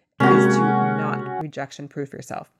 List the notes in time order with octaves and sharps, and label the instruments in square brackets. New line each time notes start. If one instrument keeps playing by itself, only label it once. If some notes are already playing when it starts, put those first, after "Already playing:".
[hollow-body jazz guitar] C3 G#3 A#3 [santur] C#4 F#4